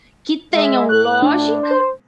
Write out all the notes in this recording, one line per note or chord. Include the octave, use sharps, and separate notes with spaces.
G#3 E5
A2 F#6
D4
C5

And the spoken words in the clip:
que tenham lógica,